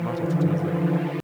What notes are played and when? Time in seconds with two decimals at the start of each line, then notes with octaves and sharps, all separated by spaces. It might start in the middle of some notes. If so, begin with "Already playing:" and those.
Already playing: E3 F3
0.13 D3
0.58 E3